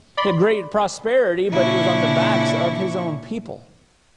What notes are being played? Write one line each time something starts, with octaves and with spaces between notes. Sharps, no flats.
D5 B5 C6
A#2 C#3 C#4 D4 E4 C#6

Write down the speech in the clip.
He had great prosperity, but it was on the backs of his own people.